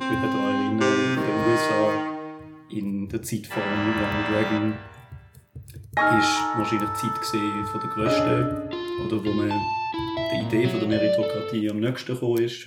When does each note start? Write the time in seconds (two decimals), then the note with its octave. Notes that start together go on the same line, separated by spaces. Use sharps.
0.01 C4
0.80 C3
1.16 D#3
3.50 E2 G3 A#3 A5 B5
5.97 D#4 A4 D#5 G#5 C#6 F6 A#6
6.37 A#5
8.06 C#4 D4 G#4 D#5
8.73 F4
9.27 F4
9.51 A5
9.94 E4
10.17 E5
10.40 A#2
10.65 F#3
10.92 D5
11.23 A4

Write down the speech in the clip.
Ich würde daran erinnern, in den USA, in der Zeit von Ronald Reagan, ist wahrscheinlich die Zeit von der grössten, oder wo man die Idee von der Meritokratie am nächsten gekommen ist.